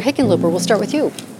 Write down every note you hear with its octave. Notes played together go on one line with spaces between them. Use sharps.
A#2 F3 G#3 C4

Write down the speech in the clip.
Hickenlooper, we'll start with you.